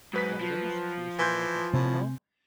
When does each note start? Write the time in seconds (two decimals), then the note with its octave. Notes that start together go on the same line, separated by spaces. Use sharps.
0.13 G#2 F#3 B4 B6
0.41 F3
1.19 E3 G#5 C6 G6
1.73 A2 C3 C4